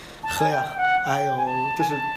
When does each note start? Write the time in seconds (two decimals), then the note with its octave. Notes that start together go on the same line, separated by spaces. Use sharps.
0.23 A5
0.39 G#5
0.50 G5
0.66 G5
0.77 F#5
1.05 G5
1.37 G#5
1.46 A5
1.79 G#5
1.88 A5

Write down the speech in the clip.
喝呀，哎呦，就是